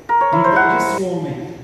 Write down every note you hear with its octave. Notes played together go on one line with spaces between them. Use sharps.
A#4
C#5
E4
C5
F#5